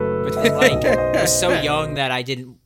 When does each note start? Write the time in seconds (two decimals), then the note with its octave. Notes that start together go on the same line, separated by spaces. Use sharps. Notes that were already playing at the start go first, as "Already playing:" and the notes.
Already playing: F#1 F#2 F#3 A3 A4 B4
0.37 E5
0.42 D#5
0.70 B1 B2 F#3 D#5
0.89 C5
0.98 D#5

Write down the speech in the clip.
But then like was so young that I didn't.